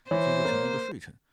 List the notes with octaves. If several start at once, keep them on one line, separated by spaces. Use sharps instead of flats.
E3 C5 C#5
A#3